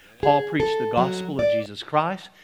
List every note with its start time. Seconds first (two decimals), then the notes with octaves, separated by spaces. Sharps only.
0.23 G#4
0.60 A4
0.97 F#3
1.39 D5